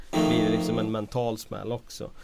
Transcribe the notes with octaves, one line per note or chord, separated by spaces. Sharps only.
F2 D#3 A3 D#4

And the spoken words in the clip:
blir det liksom en mental smäll också.